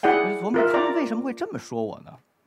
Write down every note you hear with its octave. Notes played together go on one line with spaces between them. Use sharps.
E4 G#4 D5 F#5 G5
F4 A#4 E5
F4 D5 A#5 D6